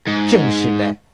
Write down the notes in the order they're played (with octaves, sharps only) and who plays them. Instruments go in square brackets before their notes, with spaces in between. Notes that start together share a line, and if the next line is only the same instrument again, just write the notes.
[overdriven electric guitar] G#2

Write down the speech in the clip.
正式来